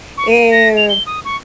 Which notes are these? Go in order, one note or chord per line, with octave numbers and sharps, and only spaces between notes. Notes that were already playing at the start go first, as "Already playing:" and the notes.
C#6
D#7
A#6
F7
G7
D#6
C#6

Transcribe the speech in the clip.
eh,